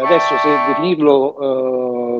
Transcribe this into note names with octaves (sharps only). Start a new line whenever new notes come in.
D5 E5 G5 A5 C#6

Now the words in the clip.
adesso se definirlo,